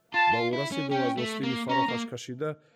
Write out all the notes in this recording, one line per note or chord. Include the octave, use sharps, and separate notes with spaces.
F4 A5
F4
E4
C#4
C#4 G5
A3
A#3
C#4 A#5
A#3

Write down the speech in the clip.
ба ӯ расиду аз остини фарохаш кашида